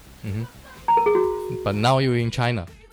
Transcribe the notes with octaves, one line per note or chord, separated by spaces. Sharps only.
A#5
A#4
G#4
F#4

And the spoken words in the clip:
Mhm. But now you're in China,